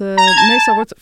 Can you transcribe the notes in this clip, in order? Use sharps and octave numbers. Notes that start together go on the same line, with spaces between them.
A#5
G#6
A5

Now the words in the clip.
Uh, meestal wordt...